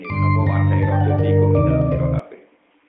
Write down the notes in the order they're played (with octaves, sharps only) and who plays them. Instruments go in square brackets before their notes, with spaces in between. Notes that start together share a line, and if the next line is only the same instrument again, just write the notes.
[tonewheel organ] D6
G2 D3 C6
G2 D3 A#5
G2 D3 A5
G5
F#5
D5
G2 D3 A#4
D2 C3 D#3 D5
D#5
D5
D2 C3 D#3 C5